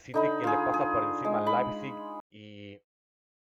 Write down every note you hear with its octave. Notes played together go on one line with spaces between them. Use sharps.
D3 D#4 B5
F4 G#4
G#4
G#3
B5